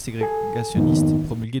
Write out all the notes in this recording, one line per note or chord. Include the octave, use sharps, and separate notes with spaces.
A4 G#5
F2 G#2 D#3 A#3 B3 D#4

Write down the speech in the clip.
ségrégationnistes promulguées